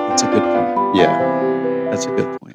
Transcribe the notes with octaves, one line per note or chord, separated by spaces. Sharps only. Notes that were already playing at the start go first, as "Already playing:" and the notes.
Already playing: D4 F4 B4 G5
C4 G5
D4
F4 D5
D4
B3 F5
G3 B5
E3 F5
C3 C5
G4
B4
E5
G4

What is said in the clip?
That's a good point. Yeah, That's a good point.